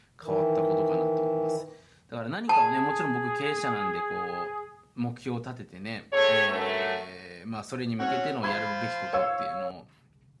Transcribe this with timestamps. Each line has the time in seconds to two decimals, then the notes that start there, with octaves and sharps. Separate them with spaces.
0.23 D#3 E3
2.49 G#4 A5
6.13 A3 C4 G#4 C#5
6.48 F#2 A3
8.00 C4 C#4 F#4 C#5
8.43 F4 C5 B5 G#6
9.13 C#5 F5 E6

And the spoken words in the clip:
変わったことかなと思います。だから何かをね、もちろん僕経営者なんで、こう、目標を立ててね、えー、まあそれに向けてのやるべきことっていうのを